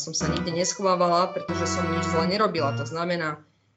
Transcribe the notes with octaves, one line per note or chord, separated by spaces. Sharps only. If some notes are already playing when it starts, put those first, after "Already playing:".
D#2 F3 F#3 B3 D4 D#4
B4
D5
F#2 E3 F#3 E4 B5 C#6
A#2 F6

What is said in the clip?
som sa nikde neschovávala, pretože som nič zle nerobila. To znamená,